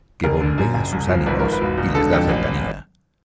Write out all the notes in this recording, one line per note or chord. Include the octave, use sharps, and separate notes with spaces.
F#1 A#4
D3
F#2
F#1
C2
F3
G#1 B4
G#1 A#4
B4
E1
E1
D3 A4
F2
A1